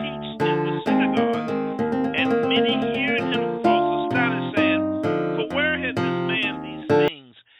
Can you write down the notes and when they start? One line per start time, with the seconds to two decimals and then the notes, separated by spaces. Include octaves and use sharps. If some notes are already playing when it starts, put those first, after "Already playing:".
Already playing: D2
0.40 D3 F3
0.86 D#2 G#3 C4
1.17 A#3
1.33 D#3
1.48 G#3 C4
1.79 D#2 A#3
1.92 C4
2.04 A#3
2.18 C4
2.25 D#3
2.30 A#3
2.43 C4
2.56 A#3
2.68 D2 C4
2.82 A#3
2.94 C4
3.08 A#3
3.18 D3 F3 C4
3.34 A#3
3.64 D2 D4 F4
4.11 C3 F3
4.57 G2 C4 D#4
5.03 D3 F3
5.50 F2
5.97 C3 F3
6.43 D#2
6.90 D3 F3